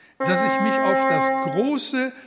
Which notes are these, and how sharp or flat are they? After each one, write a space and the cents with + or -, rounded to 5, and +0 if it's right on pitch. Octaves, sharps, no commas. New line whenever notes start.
C4 +35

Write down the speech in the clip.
dass ich mich auf das große